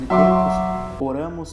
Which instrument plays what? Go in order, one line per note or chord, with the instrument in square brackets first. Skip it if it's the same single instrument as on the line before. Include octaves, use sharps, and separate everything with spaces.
[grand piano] F#3 [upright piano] E5 C6 D6